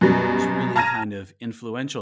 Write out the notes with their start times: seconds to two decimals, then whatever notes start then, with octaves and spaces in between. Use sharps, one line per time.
0.01 F#2 B2 G3
0.76 A5 A#5 F6 G#6 A#6 D#7